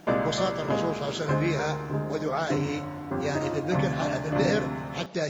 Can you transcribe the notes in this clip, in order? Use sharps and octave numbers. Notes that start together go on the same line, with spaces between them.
C2 A#2 G#3 D5
D5
C2 A#2 G#3
D2 D3 G#3 C5
A#4
D2 D3 G#3
G1 F2 D3
G1 F2 D3 G4
D#4
F4
D2 C3 F3 D4
D4
D2 C3 F3 D4